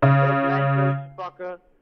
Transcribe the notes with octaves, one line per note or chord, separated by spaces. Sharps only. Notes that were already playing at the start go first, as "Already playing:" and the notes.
C#3